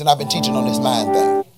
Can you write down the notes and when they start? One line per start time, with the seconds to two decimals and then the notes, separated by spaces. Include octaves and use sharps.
0.19 A2
0.36 D4
0.99 G4